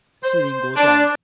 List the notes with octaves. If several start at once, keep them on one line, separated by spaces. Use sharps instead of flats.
C5
D4